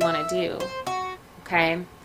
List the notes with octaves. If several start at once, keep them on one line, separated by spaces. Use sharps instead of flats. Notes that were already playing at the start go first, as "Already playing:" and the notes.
E5
C5
F#4